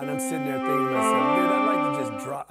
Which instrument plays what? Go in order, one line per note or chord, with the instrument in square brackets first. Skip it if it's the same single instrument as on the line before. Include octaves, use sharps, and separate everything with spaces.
[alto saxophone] C4
[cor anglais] G4
A3
D4